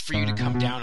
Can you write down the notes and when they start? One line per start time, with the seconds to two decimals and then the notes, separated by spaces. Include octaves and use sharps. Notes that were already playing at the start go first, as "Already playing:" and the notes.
0.14 G#2
0.39 B2
0.54 B2